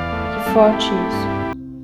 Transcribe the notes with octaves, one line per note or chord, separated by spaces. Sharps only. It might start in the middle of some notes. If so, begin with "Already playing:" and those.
Already playing: E2 D5 F5
A3
A3 A4
G4
F4
E4 G4
A3
G2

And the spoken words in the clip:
Que forte isso.